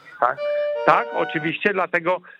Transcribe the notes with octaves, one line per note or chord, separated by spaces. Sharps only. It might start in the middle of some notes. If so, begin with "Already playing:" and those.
D5
A#4
F#5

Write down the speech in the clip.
tak, tak, oczywiście, dlatego,